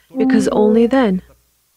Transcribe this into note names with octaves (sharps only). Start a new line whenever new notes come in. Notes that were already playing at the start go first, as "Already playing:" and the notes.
C4
B3